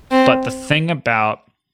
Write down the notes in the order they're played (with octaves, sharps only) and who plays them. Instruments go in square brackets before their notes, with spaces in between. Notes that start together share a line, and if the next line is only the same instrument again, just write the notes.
[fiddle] C4